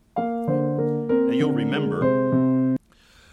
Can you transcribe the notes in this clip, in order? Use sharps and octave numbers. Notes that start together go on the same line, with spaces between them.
A#3 F5
D3 C5
A#3 A#4
C4 A#4
D3
G#3
C3 C5
C3